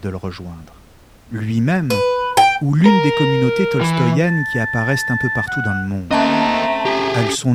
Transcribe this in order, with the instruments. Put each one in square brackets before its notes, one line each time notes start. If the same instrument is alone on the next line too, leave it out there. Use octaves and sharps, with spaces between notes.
[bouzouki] B4
G5
[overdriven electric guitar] A#4
E3
[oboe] A5
F#5
[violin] A3 C4 [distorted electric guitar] A#3 D#5 [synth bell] C#4 E5 A5 [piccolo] A#5
[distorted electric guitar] G4 G#4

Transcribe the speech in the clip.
de le rejoindre. Lui-même, ou l'une des communautés tolstoïennes qui apparaissent un peu partout dans le monde. Elles sont